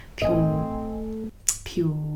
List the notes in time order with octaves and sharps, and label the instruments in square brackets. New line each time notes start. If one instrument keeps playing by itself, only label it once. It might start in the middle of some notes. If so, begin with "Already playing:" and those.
[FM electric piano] A1 G#5 [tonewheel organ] A3 [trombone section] C4 [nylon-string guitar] D#5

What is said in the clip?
più più,